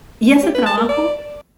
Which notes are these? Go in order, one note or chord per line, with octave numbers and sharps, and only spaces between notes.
G4
B4
A5
A#4
D5